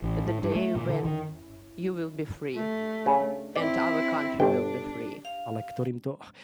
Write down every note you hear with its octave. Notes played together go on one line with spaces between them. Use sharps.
A1
A2
G2
A3
A#2
D3
D#3
A3
C#3
C4 E4 D5
G1 D4 G5
F5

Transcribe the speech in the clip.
the day when you will be free and our country will be free. Ale ktorým to,